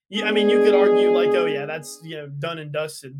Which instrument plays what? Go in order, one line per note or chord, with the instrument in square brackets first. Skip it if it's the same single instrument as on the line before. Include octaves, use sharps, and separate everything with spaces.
[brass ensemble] G#3 B3 D4 G#4